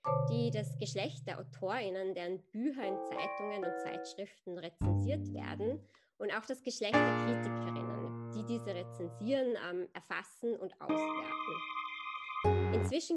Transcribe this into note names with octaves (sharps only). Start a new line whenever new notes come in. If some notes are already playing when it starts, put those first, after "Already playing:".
B2 D3 C5 C#5 A5 D6
E4 A4 C5 G5 G#5 D6
D5 G5 C6 C#6 A#6 D7
E4 B4 C#5 F#5 F6 A6
G2 A#3
A#2 D4 G#4 D5
D#4 C6 D6 D#6
F#2 F#4 G#4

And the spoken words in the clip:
die das Geschlecht der AutorInnen, deren Bücher in Zeitungen und Zeitschriften rezensiert werden, und auch das Geschlecht der Kritikerinnen, die diese rezensieren, ähm, erfassen und auswerten. Inzwischen